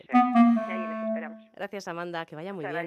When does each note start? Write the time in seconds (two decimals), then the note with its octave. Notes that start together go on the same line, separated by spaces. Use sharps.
0.14 B3
0.35 A#3
0.56 A3